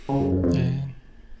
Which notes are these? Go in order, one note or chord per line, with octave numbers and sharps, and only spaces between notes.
C#3
F#2
F#2
F2